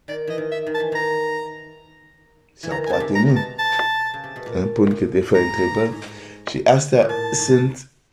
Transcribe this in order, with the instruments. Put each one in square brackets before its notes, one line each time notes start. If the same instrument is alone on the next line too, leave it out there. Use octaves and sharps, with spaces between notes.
[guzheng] D#3 [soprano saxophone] D5
[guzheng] E3 [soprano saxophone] D#5
[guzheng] D#3
[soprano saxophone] E5
[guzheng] D#3
[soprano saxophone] A5
[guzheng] E3
[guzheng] D#3 [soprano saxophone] A#5
[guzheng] E3
[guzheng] D#3 [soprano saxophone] A#5
[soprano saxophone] G#5
[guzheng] C#3 [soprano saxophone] A5
[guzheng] C3
[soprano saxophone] A#5
[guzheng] B2
[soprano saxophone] A5
A5
[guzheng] C#3
C3
B2
A#2
A2
[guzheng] G#2 [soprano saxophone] A#5
[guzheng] G2
A2
G#2
A#2
[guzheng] A2 [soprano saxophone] A5
[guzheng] G#2